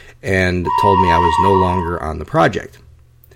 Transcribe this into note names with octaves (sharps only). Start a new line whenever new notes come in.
A#5 B5 C#6